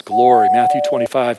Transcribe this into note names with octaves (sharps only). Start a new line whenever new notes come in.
F#5
D5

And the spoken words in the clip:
glory. Matthew 25